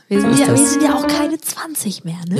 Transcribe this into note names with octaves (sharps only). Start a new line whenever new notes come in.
C#4
A#3
C#4
A#3
C#4
D4
D4
E4